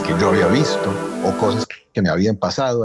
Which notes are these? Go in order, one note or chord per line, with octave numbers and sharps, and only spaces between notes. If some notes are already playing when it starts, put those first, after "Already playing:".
Already playing: E3 G3 D4
A4
B4
G3 B3 E4 A4